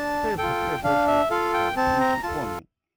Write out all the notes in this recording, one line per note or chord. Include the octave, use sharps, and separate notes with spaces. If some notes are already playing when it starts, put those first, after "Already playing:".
Already playing: D4 A5
F4 A4 G5
D4 F5
E5
F4 A4 F5
G5
C4 A5
A#5
F4 A4 A5